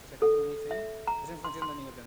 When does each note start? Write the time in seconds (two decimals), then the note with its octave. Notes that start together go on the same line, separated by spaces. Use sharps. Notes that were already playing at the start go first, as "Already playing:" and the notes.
0.22 A4
0.71 E5
1.07 A#5
1.44 C6
1.62 C6